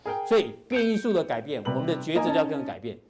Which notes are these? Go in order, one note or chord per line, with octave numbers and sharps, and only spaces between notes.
G#4 A#4 G5
G6 C#7 D7
C3 G3 B4 F#7
A#3 D#4 D#5 G#5 A#5
C#4 D#4 A5